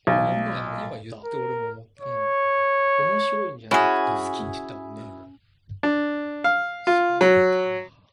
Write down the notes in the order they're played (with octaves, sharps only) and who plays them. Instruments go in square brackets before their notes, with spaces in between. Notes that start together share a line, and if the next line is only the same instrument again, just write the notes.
[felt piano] B1
[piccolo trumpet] A#4
C#5
[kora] C#4 F#4 [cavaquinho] E4 G#4
[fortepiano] D4
F5
F4
F#3